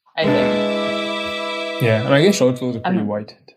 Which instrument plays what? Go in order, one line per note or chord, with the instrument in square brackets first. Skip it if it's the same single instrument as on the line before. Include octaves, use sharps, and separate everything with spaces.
[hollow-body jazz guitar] G#3 D4 [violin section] E4 E5 D6 [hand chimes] B4 D#5